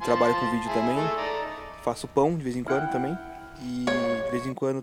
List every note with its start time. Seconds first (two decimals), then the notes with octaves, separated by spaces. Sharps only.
0.02 F3 A5 C6
0.68 E4 G#4
0.97 G#3 A3 A4
1.17 D#4 D5
2.68 E4 F#5 G5 F6
3.87 C#5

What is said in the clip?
trabalho com vídeo também. Faço pão de vez em quando também. E de vez em quando